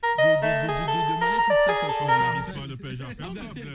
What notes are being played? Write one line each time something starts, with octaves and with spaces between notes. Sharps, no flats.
A#4
D#5
A3
G#4
A4
A#4
A#5
D5
G#4
A4
A#4